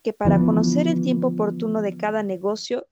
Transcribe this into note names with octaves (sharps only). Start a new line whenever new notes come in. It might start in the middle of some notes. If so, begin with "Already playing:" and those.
D3 E3 F3 B3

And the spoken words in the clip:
que para conocer el tiempo oportuno de cada negocio